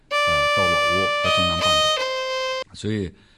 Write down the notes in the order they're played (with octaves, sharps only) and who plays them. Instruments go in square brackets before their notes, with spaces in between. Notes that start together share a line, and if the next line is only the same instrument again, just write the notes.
[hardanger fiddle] D5
D#5
D#5
C5